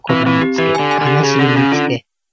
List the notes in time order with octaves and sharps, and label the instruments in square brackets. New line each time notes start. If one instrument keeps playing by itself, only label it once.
[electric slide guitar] E3 [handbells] C4
[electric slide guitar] E3 [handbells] C4
[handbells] G4
[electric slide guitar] E3 [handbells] G4
[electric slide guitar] D3 [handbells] G#5
[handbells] G#5
[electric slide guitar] D3
[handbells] G4
[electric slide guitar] C#3 [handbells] G#4
[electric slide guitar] D3 [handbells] C#4
[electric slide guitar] C#3 [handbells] C#4
[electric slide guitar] D3 [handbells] F4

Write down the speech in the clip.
びにつけ、悲しみにつけ、